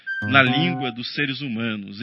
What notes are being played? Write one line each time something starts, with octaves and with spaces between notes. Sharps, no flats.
G6
G#2
C3 F#5